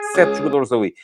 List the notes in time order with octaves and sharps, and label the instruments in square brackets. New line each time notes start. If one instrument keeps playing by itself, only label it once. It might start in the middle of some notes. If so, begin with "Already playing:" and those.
Already playing: [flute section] G#4
[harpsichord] C#2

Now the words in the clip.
Sete jogadores ali.